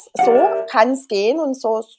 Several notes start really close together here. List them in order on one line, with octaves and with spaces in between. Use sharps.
F#5 G4 D5 A#4 E5